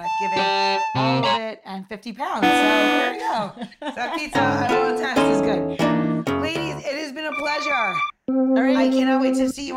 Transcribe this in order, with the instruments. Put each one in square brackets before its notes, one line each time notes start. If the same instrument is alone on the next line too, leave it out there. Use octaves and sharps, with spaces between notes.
[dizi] A5
[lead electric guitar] G4 D5
C3
[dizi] C#5 [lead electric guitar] A#5 C6
[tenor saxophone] B3 [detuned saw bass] D4 [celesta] E4 F#5
[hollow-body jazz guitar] G#2 D3 C#4 A#5
B3 F4 A4
E2 C#4 D#4 A4 C6
E3 A#3 D4 D#4
F#2 C#3
D2
[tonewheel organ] D6
C4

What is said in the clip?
I've given all of it and fifty pounds. So here we go. so pizza, I will attest, is good. Ladies, it has been a pleasure. All right. I cannot wait to see you